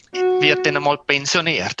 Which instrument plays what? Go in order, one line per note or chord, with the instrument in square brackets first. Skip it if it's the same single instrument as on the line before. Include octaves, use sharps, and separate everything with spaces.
[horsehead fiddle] F#4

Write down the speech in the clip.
wird dann einmal pensioniert.